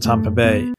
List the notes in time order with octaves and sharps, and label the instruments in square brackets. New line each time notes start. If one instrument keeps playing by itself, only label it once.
[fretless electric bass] F#2 A3
F#2
F#2 B3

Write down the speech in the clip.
Tampa Bay.